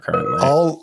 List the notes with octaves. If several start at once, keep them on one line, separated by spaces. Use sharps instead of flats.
A#4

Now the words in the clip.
currently. All